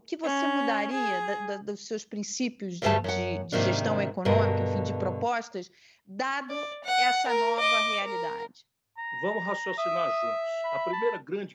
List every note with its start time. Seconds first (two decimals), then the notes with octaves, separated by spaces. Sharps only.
0.24 C#4
0.95 G#4
2.82 D2 G2 G3 A3 G#4 A5
3.04 F#2 F#5
3.52 G#2 C3 D#3 A#3 D4
4.25 G2 B2 D3 A#4
6.50 D5
6.84 F#5
7.27 A#4
7.58 D#5 D6
8.04 A#4
8.98 A#5
9.78 E5 D#6
10.65 B5
10.93 A5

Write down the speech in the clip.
que você mudaria da, da, dos seus princípios de, de, de gestão econômica, enfim, de propostas, dado essa nova realidade? Vamos raciocinar juntos. A primeira grande